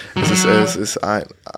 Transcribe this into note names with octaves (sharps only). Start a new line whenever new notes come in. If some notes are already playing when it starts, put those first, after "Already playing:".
F#3
D#3
F#3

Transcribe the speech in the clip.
es ist, es ist ein,